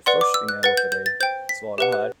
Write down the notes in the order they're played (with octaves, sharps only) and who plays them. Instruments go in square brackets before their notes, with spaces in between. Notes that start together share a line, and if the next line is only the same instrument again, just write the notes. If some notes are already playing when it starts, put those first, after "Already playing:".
[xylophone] B4 D5 F#5 C6
D6
E6
F#6
B4 F#5 A6
G6
G6
A6
C5 G5 G6
B6
G4 B4 F#5
F#6